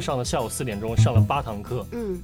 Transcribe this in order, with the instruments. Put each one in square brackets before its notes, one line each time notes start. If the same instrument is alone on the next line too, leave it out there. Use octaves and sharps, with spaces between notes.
[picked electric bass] A2
G#2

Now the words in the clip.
上到下午四点钟上了八堂课，嗯。